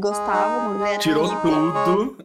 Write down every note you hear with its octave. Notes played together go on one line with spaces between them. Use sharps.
G#3 G#4
D#4
G#4
G#3
G#3
D#4
G#4 C#5
G#3 C#5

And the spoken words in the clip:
gostava, quando ele era Tirou hippie. tudo.